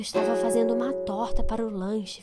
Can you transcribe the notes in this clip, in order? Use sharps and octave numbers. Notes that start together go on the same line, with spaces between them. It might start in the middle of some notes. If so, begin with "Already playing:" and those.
F#3 G#3 E4 F#4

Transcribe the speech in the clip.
estava fazendo uma torta para o lanche.